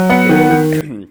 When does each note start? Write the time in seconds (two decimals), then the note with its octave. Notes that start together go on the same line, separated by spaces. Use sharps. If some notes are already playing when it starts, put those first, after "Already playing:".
Already playing: F#3
0.10 B3 F#5
0.29 D#3
0.50 D#3